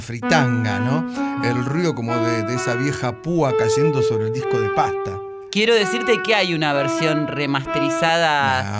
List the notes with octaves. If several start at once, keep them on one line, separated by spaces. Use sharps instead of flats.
B3
B3
C#4
E4
F#4
A4
G4
F#4
E4
E4